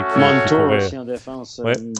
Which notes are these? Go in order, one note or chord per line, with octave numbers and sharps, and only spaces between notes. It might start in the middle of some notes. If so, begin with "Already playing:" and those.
Already playing: A3 C#4 F#4
A4 C#5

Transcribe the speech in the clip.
Et qui, Montour aussi en défense.